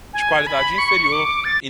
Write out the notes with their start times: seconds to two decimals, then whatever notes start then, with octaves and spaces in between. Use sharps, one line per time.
0.13 G#5
0.47 B5
0.78 C#6
1.12 D6
1.44 A6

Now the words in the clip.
de qualidade inferior e